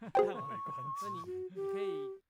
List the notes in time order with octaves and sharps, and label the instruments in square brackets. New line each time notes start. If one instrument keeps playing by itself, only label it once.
[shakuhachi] F#4 [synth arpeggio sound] G#4 C5 G5
[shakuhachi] C#6
F#4
G4